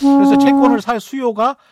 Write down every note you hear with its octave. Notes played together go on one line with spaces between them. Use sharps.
C#4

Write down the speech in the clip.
그래서 채권을 살 수요가